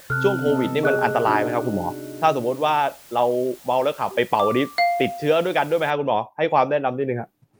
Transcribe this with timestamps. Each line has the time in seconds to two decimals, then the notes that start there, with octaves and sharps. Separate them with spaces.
0.10 C3 C4 A4 F6 F#6
0.45 B3 A4 D#5
0.83 G4 G#4 D#5 F#6
1.26 D4 D#4 F#4
4.39 D6
4.78 F5